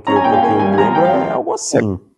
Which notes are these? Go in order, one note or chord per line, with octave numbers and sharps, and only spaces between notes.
C#4 A#5
G#5
A#2 G5
F5
A#3 G#5
G3 G#5
G#5
F3 A#5
F3 G5
F5
C4